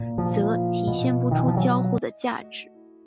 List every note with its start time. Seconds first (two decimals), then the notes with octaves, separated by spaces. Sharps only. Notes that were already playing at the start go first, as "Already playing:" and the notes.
Already playing: A#2
0.18 F3
0.87 B2
1.31 D#3
1.39 E3
1.48 F3
1.57 F#3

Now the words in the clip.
则体现不出交互的价值。